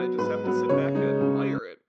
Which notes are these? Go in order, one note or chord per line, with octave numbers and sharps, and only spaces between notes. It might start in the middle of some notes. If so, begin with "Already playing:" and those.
Already playing: F#3 B3
G#2 B4
F#3 B3
C#3 C#5
G#3 D#4
C#3